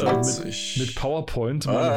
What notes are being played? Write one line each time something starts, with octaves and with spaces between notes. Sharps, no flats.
G3 E4 F#4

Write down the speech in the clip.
mal mit, äh, mit, mit PowerPoint mal ah.